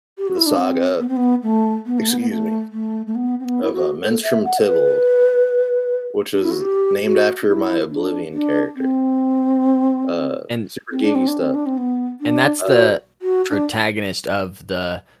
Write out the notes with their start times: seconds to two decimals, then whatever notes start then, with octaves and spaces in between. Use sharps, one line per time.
0.18 G4
0.27 F#4
0.37 E4
0.46 D4
0.57 C4
1.00 B3
1.08 C4
1.16 B3
1.43 A3
1.86 B3
1.99 A3
2.10 B3
2.21 B3
2.30 A3
2.72 A3
3.07 A3
3.15 B3
3.40 C4
3.45 B3
3.63 E4
3.73 F#4
4.02 A4
4.23 E5
4.45 F#5
4.59 A4
4.67 B4
6.34 D4
6.43 E4
6.51 F#4
6.61 G4
7.04 F#4
7.42 D4
7.47 E4
7.90 D4
8.33 D4
8.76 C4
10.91 C4
11.04 D4
11.15 C4
11.28 D4
11.40 C4
11.55 D4
11.66 C4
11.78 B3
12.21 D4
12.64 F#4
13.22 F#4
13.50 D4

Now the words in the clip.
the saga, excuse me, of uh, Menstrom Tybalt, which is named after my Oblivion character. Uh, And- super geeky stuff. And that's Uh, the protagonist of the